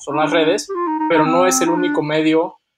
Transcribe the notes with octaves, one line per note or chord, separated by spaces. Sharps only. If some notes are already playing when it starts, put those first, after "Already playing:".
D#4
D4
G4
F4
D#4
D#4
D#4
C4
D#4
D4